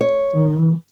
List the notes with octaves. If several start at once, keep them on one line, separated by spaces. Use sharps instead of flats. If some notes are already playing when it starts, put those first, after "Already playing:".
C#5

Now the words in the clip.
Mm.